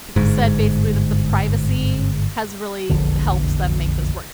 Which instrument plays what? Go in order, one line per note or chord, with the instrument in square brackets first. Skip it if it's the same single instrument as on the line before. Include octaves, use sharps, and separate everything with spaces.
[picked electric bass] G1 G#2
[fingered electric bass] F1 A#1 E2 D3